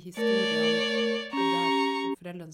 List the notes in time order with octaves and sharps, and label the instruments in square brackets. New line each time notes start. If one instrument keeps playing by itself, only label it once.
[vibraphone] A3 A#4 [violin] C#5 D5
[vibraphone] C#4 G4 [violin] A#5 C#6